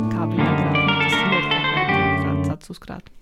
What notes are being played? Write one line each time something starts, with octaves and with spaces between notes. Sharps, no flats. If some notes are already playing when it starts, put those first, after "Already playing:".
Already playing: A2 A3 D4
F#2 D3 G3 A#3 D#4
D5
A#4
A4
D2 D3 A3 A#4
C5
A4
C5
F#4
F#2 D3 A3 G4